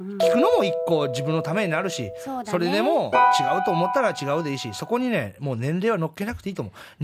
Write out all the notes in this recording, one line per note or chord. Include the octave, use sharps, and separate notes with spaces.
B4 E5
F#5 G5 B5 D#6